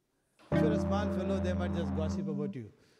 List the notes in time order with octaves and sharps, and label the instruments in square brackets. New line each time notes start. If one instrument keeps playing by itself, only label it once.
[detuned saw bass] F2 [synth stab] C#3 E3 D#4 [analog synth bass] G3 [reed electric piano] F4 D5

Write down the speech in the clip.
If you're a small fellow, they might just gossip about you.